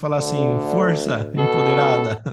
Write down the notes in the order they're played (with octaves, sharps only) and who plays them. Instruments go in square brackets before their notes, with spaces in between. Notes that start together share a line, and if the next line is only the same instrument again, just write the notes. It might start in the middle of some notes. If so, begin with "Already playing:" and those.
[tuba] D2 [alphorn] D3
[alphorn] B2 [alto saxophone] A4
[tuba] C#2